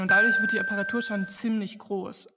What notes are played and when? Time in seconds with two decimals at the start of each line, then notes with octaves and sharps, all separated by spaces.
0.09 G6